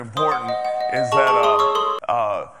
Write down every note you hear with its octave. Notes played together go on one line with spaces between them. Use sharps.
C5 C6 D#6
F#5
D#5
F#5
D#5
D#5
G#4 A5 C#6
G#4 A5 C#6
G#4 C6 D#6
C#5 C#6 E6
A4 C6 D#6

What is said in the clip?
important is that uh, uh,